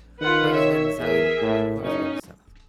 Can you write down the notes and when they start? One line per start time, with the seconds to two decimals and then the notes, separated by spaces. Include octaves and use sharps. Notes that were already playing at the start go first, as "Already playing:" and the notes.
0.21 D#3 F4 B4 F#5
0.52 C#5 E5
0.99 E2 G#4 A#4 E5
1.42 A2
1.80 F#1 C#4 D#4